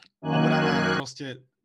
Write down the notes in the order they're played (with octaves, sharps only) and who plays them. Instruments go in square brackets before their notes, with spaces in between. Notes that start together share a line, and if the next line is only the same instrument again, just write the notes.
[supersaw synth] F#2 D#3 A#3 G#5 F#6